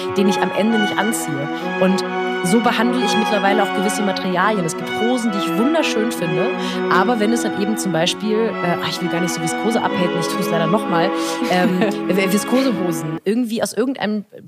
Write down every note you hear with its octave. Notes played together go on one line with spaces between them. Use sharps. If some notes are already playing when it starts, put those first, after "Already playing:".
Already playing: F#3 C#4
G#5
E3 B3 F#5
F#5
F#3 B3 G#5
F#5
F#3 B3
G#5
F#3 C#4 F#5
F#3 B3 E5
F#5
E3 B3 E5
B4
F#3 B3 G#5
F#5
E3 B3
F#3 C#4
E5
E3 B3 F#5
F#5
E3 G#3 C#4 B4
C#5
E3 C#4 B4
E3 G#3 C#4
C#5
E3 B3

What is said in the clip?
den ich am Ende nicht anziehe. Und so behandle ich mittlerweile auch gewisse Materialien. Es gibt Hosen, die ich wunderschön finde, aber wenn es dann eben zum Beispiel, äh, ach, ich will gar nicht so Viskose abhaten, ich tue es leider nochmal, ähm, Viskosehosen, irgendwie aus irgendeinem